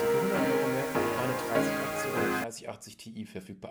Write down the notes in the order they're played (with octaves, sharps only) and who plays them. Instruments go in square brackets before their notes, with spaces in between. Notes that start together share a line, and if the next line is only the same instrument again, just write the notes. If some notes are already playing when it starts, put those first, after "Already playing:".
Already playing: [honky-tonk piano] C#2 C3 G#3 [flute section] A#4
[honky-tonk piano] C3 D#3 G#3 C#4
[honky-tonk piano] G2 D#3 A#3 F4 G#4 [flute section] A#4
[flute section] C#5
C5
A#4
[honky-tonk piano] D#3 G#3 C#4 [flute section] G#4
[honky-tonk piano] G#2 F3 C4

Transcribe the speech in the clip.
So für 100 Euro mehr war eine 3080 oder eine 3080 Ti verfügbar.